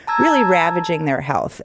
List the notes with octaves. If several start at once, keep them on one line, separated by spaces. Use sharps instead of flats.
A5 A#5 E6 G#6